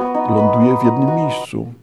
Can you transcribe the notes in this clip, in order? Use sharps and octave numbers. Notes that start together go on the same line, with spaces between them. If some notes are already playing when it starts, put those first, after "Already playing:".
Already playing: B3 F#4 B4
D#4
B4
B4
D#4
F#4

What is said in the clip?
ląduje w jednym miejscu.